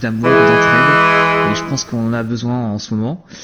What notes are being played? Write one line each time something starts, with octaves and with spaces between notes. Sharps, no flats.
E3 G#3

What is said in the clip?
d'amour, d'entraide. Et je pense qu'on en a besoin en ce moment.